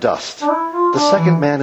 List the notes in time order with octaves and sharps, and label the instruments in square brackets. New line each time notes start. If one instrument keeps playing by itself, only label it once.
[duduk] D4
E4
F4
D4
E3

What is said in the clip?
dust. The second man